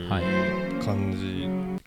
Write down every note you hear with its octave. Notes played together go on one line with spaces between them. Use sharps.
E3 F#3 A3 C5
A#3 C#4
C#3 F#3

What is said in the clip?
る感じ